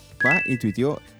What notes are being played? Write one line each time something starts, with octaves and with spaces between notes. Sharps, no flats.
G#6
B6
E7